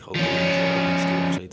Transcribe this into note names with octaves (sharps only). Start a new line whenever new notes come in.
F3 C#4